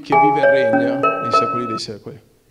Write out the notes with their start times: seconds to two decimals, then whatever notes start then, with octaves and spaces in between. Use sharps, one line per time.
0.12 G#4 G#5
0.43 C#5
0.73 C#4
1.03 A#4
1.33 A#4